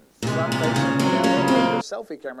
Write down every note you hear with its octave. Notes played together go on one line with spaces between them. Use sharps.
A#2
C3 G#3
A#2
C3
A#2 D#3
C#3
C#4
F#3 G#3 C4
F4
A#3 C#4
C#3
G#3 C4
A#3